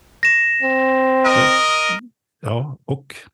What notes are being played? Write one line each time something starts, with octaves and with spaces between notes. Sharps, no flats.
A#6 E7
C4
A#4 D#5